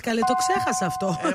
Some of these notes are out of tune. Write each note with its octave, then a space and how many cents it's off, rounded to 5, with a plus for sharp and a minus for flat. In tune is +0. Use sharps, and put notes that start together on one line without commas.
F#5 +0 C6 +0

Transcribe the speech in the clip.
καλέ, το ξέχασα αυτό. Ε,